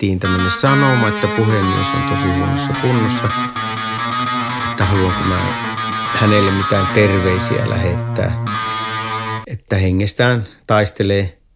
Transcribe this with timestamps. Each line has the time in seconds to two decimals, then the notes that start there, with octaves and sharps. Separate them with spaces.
0.25 A#3
0.39 A#3
0.66 G#3
1.50 G3
1.63 F#3
1.76 C#3
2.74 C3
2.94 B2
3.16 A#2
3.29 B2
3.56 A2
3.77 A2
3.98 A#2
4.11 B2
4.26 B2
4.41 A#2
4.49 B2
4.60 A#2
4.81 G#2
4.94 A2
5.09 G#2
5.22 A2
5.37 B2
5.50 A#2
5.64 A2
5.77 A2
5.92 A2
6.05 A#2
6.27 B2
6.47 C3
6.61 C#3
6.74 C#3
6.89 A#2
8.46 G#2
8.54 A2